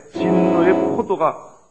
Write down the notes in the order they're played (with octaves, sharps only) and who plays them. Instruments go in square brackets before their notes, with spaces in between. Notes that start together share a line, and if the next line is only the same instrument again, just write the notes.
[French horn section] E2 G#2 F#3 C#4 E4